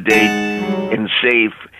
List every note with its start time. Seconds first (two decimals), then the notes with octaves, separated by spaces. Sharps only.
0.10 G#3 D#4 F#5 A5
0.57 F#3 G3